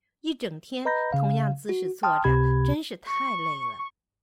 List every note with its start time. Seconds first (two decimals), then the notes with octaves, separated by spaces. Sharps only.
0.85 B4 D#5 A#5 B5 G6 A#6
1.13 C#3 F5
1.69 F#4
2.03 G5 A5 C6 D#6 F6
2.24 C#2 C3 G4 B5 G#6
3.07 C#6